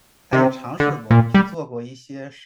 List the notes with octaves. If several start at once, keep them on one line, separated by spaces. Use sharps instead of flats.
C3
D3
A#2
G3